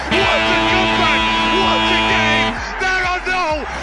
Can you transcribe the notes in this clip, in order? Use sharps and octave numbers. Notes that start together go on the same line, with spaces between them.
A3 E4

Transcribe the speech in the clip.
What a comeback! What a game! There are no